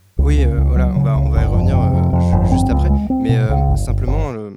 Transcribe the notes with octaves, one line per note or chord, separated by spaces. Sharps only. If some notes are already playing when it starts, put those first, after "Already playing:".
C#2
C#3
C#2
F#3
C#3
C#2
G1
F2
C3
F2
F2
G1
C4
C#2
G#3
C4
B2
C#2
G1
G1
G1